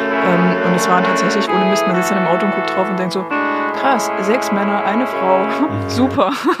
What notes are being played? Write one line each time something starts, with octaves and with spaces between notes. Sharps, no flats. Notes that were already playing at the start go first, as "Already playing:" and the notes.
Already playing: F#2 C#3 F#3 A3
C#4 E4
D4 F#4
D4 F#4
A2 E3 A3 E4 G#4
F#4 A4
A2 G#3 D4 F#4
C#4 E4
F#2 C#3 G#3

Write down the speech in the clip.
Ähm, und es waren tatsächlich, ohne Mist, man sitzt dann im Auto und guckt drauf und denkt so, krass, sechs Männer, eine Frau, super,